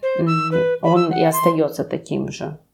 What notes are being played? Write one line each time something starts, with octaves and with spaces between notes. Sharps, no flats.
C5
E6
B4
B5
E6
F#5
C6